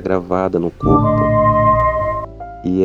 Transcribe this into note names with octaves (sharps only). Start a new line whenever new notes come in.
A#1 A2 D3 D4 D6
D#5 C6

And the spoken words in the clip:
gravada no corpo. E